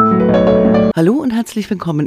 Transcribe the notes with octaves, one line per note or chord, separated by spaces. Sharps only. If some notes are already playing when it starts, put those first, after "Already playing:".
Already playing: A2 A3
F#3
B4
B1
C#5
A3 C#5
A2
D5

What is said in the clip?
Hallo und herzlich willkommen.